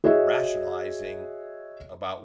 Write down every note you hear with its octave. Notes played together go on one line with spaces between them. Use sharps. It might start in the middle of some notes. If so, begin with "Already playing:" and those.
F#4 G#4 C#5 D#5 E5